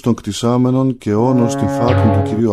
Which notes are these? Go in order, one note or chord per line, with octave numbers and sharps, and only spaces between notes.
C#3
G2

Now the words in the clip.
των κτισάμενων και όνος την φάτνη του Κυρίου